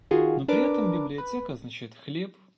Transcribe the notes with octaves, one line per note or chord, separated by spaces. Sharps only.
D#3 F4 F#4 G#4
D4 A#4 B4 D6
B4